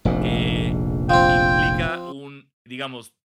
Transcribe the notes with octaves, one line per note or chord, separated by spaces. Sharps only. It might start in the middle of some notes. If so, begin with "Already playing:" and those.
F1 A#1 G#2
F3 C4 G5